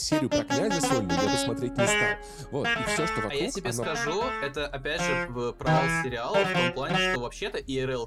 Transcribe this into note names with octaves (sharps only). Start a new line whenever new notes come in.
D#4
D4
C#4
C#4
B3
C4
C#4
C4
C#4
G3
G#3
A#3
A3
G#3
A3
A3
A#3
A3
A3
F3
D#3
E3
G3
F#3
F3
F3
F#3